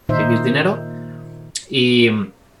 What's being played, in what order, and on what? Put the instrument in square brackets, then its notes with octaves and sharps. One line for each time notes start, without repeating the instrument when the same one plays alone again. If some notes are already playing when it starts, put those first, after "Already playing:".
[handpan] A#2 D#3 D#4 C5 E5